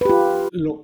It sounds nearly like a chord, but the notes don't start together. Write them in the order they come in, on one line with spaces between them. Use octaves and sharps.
B4 G4 F4